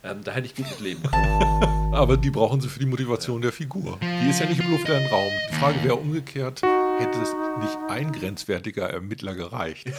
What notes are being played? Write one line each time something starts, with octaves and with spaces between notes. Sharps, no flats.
G#1 A5
F3
F4
D#5
D#2
D#4 F#4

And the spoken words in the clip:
Ähm, da hätte ich gut mit leben können. Aber die brauchen sie für die Motivation ja. der Figur. Die ist ja nicht im luftleeren Raum. Die Frage wäre umgekehrt, hätte es nicht ein grenzwertiger Ermittler gereicht.